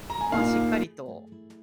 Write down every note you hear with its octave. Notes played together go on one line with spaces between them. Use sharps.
A#5
G#5
A#2 A#3 D#4 F5